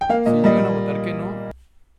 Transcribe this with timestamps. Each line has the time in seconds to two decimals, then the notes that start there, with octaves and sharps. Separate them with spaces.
0.01 G5
0.09 A#3 F5
0.26 A#2 D#5
0.44 G3 D#5
0.59 A#2